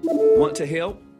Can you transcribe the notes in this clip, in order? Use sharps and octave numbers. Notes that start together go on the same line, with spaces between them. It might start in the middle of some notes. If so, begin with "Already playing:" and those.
E4
E5
D4
A4